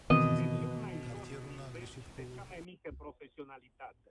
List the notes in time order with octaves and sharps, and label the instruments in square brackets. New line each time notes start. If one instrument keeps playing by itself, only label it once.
[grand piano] B2 [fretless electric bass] D#3 E3 C4 [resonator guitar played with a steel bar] D#5